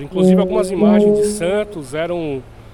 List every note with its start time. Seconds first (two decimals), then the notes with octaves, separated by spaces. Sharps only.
0.14 F#3
0.80 G#3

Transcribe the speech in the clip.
Inclusive algumas imagens de santos eram